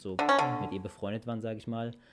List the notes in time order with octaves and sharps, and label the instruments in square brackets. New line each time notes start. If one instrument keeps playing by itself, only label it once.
[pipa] D3
C#4
D3